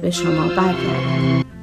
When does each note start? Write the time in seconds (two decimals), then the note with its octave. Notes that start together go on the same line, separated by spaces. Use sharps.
0.11 F4 C5 F5 E6
0.66 C3 E3 C6 C#6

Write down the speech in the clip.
به شما برگردم.